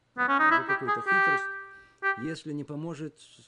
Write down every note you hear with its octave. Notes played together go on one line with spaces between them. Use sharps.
B3
C#4
D#4
E4
G4
G#4
G4
G4